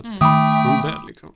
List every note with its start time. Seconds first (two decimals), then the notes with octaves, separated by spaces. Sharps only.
0.21 D#3 A3 G5 B5 D6 D#6